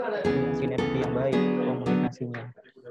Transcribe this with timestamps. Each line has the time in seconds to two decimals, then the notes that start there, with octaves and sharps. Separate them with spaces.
0.24 D2 C#3 E3 B3 G#4
0.78 D2 C#3 E3 B3 A4
1.32 D3 F#3 B3 D4 G#4
1.86 D3 F#3 B3 D4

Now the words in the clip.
punya sinergi yang baik komunikasinya,